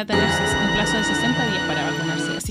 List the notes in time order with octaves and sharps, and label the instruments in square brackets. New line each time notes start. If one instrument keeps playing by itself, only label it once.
[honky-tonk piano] F2 G3 G#4 [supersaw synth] D3 E3 [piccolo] A#5 [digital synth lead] F#6